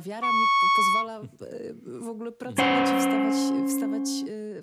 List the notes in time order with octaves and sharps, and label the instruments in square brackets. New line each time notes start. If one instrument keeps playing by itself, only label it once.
[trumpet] C#6
[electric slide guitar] C#4 C5 F#5